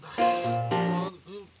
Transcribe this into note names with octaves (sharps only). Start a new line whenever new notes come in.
A#3 F4 C5
A#2
F3 D4 G4 A#4